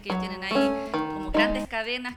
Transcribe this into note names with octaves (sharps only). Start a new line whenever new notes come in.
F#3
A3 C#4
D#3
G#3 D#4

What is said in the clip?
que ellos tienen ahí como grandes cadenas